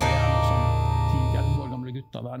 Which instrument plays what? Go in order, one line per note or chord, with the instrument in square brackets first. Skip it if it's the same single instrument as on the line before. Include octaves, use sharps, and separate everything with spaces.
[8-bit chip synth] D#2 A2 C#3 [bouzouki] A#3 D4 D#4